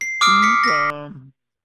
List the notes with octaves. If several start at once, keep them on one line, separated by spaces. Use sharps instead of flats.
C7
D6 D#6 F6 C7 D7
B6 C#7
A#6 B6